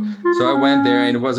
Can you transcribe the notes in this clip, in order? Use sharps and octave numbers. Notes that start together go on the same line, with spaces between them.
F4
F4
E4
C#4